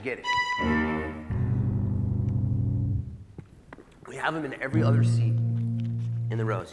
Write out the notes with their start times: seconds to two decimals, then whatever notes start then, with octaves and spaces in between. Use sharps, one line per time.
0.24 B5
0.58 D#2
1.30 D1 G2 B2
4.73 A#2 F3